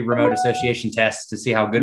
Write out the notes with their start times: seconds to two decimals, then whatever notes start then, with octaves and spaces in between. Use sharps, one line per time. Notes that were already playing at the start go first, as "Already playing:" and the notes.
0.12 D#5
0.18 D4
0.25 B4
0.31 F#5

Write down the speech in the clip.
remote association tests to see how good.